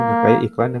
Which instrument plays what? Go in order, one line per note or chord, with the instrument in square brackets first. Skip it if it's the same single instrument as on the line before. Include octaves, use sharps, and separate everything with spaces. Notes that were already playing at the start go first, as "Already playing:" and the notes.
Already playing: [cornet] A#3